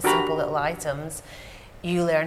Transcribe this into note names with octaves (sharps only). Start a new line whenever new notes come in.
D4 F#4 G4 A#4 A#5 B5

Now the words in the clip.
simple little items you learn